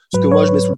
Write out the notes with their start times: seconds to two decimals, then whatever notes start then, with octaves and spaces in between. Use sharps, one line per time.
0.13 G#2 F#3 B4
0.32 C#5
0.49 B4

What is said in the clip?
ce que moi je mets sous le